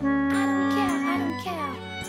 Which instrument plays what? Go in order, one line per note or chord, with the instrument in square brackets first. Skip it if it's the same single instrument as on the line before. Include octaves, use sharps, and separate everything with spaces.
[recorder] C#4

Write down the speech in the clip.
I don't care, I don't care